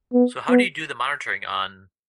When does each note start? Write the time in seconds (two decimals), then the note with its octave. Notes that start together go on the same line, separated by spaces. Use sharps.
0.13 B3
0.49 B3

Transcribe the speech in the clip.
So how do you do the monitoring on,